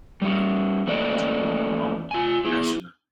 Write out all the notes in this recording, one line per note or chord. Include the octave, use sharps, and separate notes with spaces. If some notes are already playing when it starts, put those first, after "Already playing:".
G3 C#4
E3 A3 A#3 C#4 D5 D#5
F4 G#5
E4 G#4